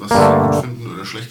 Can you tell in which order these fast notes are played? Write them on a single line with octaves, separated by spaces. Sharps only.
A#3 G2 D3 A3